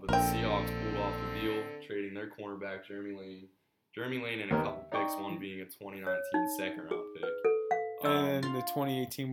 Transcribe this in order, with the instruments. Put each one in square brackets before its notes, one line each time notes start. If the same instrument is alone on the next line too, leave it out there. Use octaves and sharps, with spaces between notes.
[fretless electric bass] A#1 [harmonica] D3 C4 [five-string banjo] A#4 G5
[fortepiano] D#2 B3 D#4 A#4 D#5
E5
D#4 D5 G5 C#6
[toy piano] C#5
D#4
G#4
B4
A4
F5
E6
[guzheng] F4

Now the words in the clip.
but the Seahawks pulled off the deal, trading their cornerback Jeremy Lane, Jeremy Lane, and a couple picks, one being a 2019 second round pick. Um, And the 2018